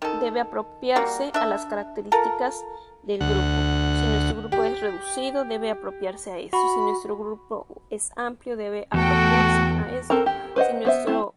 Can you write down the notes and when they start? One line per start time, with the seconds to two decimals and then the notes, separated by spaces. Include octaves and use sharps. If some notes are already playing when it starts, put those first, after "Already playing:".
0.02 D#3 A4
0.96 G3 A#3 F#4
1.34 D4 E5
2.12 F4 A4 A#4
3.21 D2 F#5
4.52 G4
6.53 F#4 B5
8.94 E2 A3 F#4 A4 G5
10.10 C4 A4 A#4 A#5
10.26 G4
10.56 B4 C5 D#5 F#5
10.85 B3 C5 E5
11.07 C4 E4